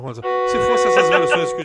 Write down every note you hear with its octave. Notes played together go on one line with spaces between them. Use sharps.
F#4 B4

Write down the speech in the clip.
condição. Se fosse essas versões que eu